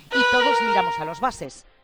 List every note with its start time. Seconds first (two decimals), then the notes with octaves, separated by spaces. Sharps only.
0.11 B4
0.40 A#4